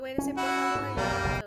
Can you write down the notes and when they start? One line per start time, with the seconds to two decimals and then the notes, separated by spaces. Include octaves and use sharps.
0.18 C#4
0.37 E4 F#4
0.75 G#2
0.97 B1 G3 A#3
1.11 F#2
1.24 F#1 B1